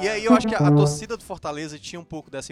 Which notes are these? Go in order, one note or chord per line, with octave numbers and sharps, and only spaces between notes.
B3
A3
D3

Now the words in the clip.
é, e aí eu acho que a, a torcida do Fortaleza tinha um pouco dessa